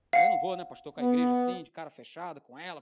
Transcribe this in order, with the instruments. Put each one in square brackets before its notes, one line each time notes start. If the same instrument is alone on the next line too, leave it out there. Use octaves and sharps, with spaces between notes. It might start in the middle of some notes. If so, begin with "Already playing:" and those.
[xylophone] F5 F#5
[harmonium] B3